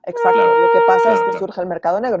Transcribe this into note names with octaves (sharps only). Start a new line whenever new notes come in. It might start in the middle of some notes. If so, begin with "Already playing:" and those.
A#4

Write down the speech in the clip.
Exacto. Claro, Lo que pasa es que claro. surge el mercado negro.